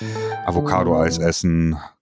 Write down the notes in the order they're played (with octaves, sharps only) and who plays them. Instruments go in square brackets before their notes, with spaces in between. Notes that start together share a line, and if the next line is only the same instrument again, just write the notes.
[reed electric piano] A2
A4
G5
D3
B2
B3
E2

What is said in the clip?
Avocado-Eis essen,